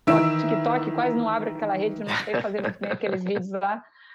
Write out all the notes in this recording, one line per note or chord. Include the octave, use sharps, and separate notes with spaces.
D#3 E3 E5 E6 D7